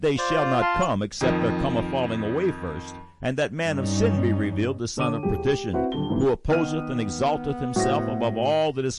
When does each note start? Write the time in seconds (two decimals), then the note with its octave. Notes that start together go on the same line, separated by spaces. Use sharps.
0.18 F4 C5 D5
0.62 F5 A5 C6
1.21 F2 D#3 F3
3.65 G2 G3 C#4 D#4
4.97 D3 C#5 D6 D#7
5.23 E1 G4
5.46 G4
5.73 C4 E4 F#4 B4 F#5
5.92 D#1 D3 G7
6.09 G#2 E3 B3 C4
6.50 D#3 B3 F6 D#7
7.76 A2 F#4 C5 A#6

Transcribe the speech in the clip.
day shall not come except there come a falling away first, and that man of sin be revealed, the son of perdition, who opposeth and exalteth himself above all that is